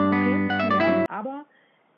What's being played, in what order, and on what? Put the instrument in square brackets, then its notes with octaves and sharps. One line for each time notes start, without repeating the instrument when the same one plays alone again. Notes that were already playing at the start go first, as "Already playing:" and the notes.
Already playing: [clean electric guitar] G2 D4 D5
B3
G2 F#5
E5
D5
E4 E5
F#3